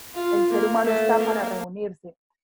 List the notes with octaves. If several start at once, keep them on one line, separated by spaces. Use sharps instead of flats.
F4
A#3
A3
A#3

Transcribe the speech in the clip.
el ser humano está para reunirse.